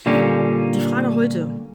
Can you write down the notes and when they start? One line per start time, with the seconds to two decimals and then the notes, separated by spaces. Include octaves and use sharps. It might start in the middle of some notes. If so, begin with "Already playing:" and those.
0.06 A#2 D3 G3 A#3 C#4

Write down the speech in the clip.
Die Frage heute